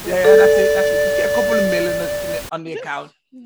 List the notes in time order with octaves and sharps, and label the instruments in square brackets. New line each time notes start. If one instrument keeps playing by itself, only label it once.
[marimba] A4 [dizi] D5